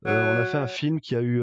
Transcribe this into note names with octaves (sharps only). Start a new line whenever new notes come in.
F#3